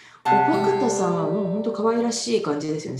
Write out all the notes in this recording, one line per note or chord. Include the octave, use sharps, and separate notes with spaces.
C3 F#5 A5
G3 G#3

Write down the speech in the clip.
おぼかたさんはもう本当可愛らしい感じですよね。